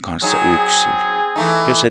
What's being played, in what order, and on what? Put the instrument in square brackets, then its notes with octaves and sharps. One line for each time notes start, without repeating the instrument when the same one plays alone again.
[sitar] F#3 D#4 [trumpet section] C4 G#4
[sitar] E3 A3 D#4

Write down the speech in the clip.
kanssa yksin. Jos se